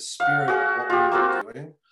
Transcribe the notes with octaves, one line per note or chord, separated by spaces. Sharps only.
F5 F#5
F#4 G#4
F4 G4
A#3 C4 F4 F#4